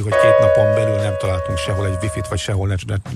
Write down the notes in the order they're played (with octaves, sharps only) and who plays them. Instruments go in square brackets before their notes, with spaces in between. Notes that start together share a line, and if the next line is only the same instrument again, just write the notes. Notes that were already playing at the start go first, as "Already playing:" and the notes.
[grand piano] B4 C#5 D#5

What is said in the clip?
hogy két napon belül nem találtunk sehol egy wifi-t, vagy sehol nem, nem